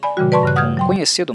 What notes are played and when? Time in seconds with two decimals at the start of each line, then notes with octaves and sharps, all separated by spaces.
0.03 D5 G#5 B5
0.17 A#2 C#3 E3 G3 F#4
0.32 B4 D5 A5 C6 C#6
0.43 G2 C#3 F#6
0.56 F#5 D#6 F6 G6 G#6
0.77 F#3 G5 C6